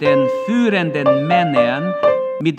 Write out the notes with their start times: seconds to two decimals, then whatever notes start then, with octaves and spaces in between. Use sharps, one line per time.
0.05 C5
1.06 D5
1.31 F5
1.56 D5
2.03 D5
2.07 C5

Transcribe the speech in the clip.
den führenden Männern, mit